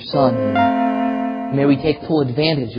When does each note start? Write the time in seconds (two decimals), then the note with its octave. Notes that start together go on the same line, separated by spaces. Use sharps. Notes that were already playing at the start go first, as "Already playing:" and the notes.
0.13 A3 C4 C5
0.55 F5 A#5